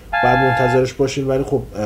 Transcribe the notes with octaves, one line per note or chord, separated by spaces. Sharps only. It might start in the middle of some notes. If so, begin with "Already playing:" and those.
F5 G#5 A5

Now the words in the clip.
بعد منتظرش باشیم ولی خب